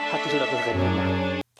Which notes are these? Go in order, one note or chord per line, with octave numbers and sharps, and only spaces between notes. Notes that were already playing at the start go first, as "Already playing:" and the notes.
Already playing: A3 D4 A4 E5
F#2 D4 G#4 C#5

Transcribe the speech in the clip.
hat Düsseldorf das Rennen gemacht.